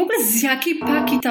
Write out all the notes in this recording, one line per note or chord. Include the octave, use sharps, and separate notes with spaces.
E2 A3 A#3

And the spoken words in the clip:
ogóle z jakiej paki ta